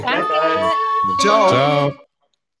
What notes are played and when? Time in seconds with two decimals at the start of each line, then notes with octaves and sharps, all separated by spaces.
0.16 A4 D#6
0.61 C#6
1.19 C#4 C#5 D5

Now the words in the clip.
Danke. Ciao. Ciao.